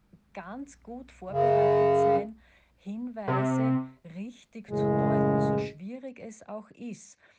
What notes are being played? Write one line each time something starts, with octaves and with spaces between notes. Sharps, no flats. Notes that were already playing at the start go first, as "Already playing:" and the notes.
F#2 C#3
C3
A1 F#2 C#3 E3 G#3